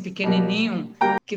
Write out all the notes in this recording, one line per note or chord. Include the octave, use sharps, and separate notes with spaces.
B2 G3 A#3
G3 A#3 G5 A#5